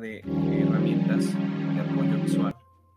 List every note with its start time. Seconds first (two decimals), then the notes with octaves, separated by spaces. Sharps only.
0.20 D#3 F3 G3 C#4